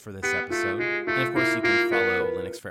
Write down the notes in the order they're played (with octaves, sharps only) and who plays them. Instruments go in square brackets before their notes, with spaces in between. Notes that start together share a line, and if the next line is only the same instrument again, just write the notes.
[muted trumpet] B3 [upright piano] G4
[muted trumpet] A3 [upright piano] F4
[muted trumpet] G#3 [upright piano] F4
[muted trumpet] A3 [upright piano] F4
[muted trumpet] A#3 [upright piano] E4
[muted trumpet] A#3 [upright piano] F4
[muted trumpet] B3 [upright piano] A#4
[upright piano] B4